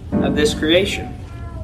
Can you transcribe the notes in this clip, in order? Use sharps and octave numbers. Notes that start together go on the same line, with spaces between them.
D3 F3 G3 A3 B3 D#4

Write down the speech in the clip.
of this creation.